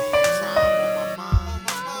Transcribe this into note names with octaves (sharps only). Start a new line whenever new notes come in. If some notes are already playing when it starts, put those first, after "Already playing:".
Already playing: C#5
D5
D#5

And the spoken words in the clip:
crime on my mind.